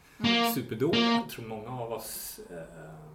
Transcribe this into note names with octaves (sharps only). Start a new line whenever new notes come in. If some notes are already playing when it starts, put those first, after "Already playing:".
A#3
A#3